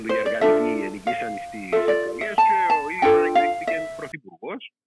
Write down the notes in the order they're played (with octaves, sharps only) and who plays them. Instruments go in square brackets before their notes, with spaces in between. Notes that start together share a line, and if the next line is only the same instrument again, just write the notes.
[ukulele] C5
D5
D4 F4 A4 E5
F5
F4 A4 E5
D5
E5
A5
A5
D4 F4 A4 G5
F5
E5